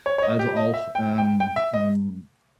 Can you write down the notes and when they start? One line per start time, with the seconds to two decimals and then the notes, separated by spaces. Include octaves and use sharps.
0.06 C#5
0.18 C#5
0.23 D#5
0.39 G4
0.57 D#5
0.74 E5
0.95 G5
1.18 G5
1.40 G5
1.56 E5
1.74 D#5